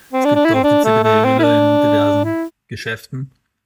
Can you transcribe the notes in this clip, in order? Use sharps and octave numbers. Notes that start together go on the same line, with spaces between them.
C4
D4
D4
E4
C4
D4
A3
A3
C4
E4
D4
E4